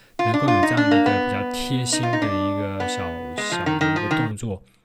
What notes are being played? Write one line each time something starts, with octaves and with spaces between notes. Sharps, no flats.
F4
D4
F4
D#4
D4
A#3
B3
D#4
F4
D#4
D4
B3
G#3
F3
D#3
D#3
F3
D#3